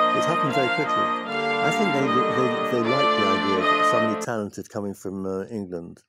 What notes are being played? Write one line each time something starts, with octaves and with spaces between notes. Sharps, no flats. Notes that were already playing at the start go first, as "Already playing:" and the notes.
Already playing: F3 A#3 D4 D#5
F5
D#5
D3 G3 A#3 D4 F5
D#5
F3 A3 D4 D5
D#5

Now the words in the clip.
It happened very quickly. I think they they they liked the idea of somebody talented coming from uh, England.